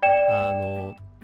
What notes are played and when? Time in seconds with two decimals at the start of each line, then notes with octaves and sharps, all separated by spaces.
0.02 D5 G5 E7